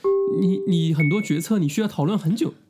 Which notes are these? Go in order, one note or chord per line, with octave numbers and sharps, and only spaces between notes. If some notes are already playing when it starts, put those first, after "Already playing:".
G4
C#7